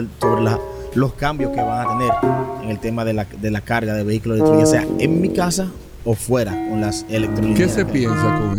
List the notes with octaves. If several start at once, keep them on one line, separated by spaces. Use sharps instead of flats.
D4 F4 G4 G#4 C#5 D#5
C#4
F#5
C#6
F5
C3
D#3
F#1
E4 F#5
G#1 A3 D4 E4
D#3 F4 D#6